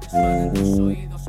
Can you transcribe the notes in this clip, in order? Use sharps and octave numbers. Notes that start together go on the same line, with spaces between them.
F2 F5
G2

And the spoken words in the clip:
que suenen tus oídos.